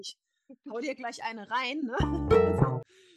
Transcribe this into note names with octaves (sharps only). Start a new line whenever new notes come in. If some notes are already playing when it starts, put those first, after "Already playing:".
C#2 D4
F2 G3 A4 A#4 E5
B2 D3 D#3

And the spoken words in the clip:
ich hau dir gleich eine rein. Ne? so.